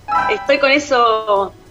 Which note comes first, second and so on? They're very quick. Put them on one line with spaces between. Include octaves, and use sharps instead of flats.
G#5 E6 B5 G5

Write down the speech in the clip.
estoy con eso